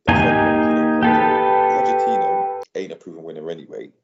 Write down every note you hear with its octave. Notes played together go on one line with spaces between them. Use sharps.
A#3 D#4 G4 G#5
G4 A4 B4